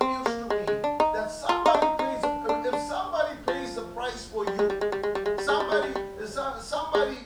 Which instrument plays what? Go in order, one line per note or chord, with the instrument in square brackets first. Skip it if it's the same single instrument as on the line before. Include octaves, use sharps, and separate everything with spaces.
[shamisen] C4
A#3
G#3
G#3
D4
D#4
F4
D#4
D4
D#4
D#4
D4
D4
D4
F3
G3
G#3
G3
G#3
G3
G#3
G3
G#3
G3
G#3
G3
G#3
G3
G3
G#3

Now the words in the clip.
feels to me that somebody pays if somebody pays the price for you somebody somebody